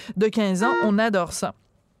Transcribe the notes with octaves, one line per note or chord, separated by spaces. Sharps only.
F4 A#4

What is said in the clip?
de 15 ans. On adore ça.